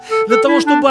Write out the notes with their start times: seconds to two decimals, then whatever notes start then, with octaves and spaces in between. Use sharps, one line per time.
0.10 A4
0.29 A4
0.47 E4
0.66 D4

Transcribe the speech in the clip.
Для того, чтобы